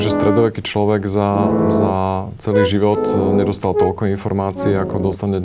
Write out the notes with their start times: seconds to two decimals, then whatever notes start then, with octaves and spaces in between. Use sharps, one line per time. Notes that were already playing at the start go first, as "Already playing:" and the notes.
Already playing: E2 G#3
0.08 D4
1.31 G#2 E3 A3
2.52 B4
2.93 G#1 G#2 G#3 B3 A4
3.75 G#4
4.57 G#1 G#2 F#3 C#4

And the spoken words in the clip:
že stredoveký človek za, za celý život nedostal toľko informácií, ako dostane